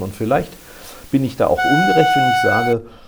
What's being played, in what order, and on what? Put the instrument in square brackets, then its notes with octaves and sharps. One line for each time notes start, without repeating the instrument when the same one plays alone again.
[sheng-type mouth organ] F#5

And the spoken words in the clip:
Und vielleicht bin ich da auch ungerecht, wenn ich sage,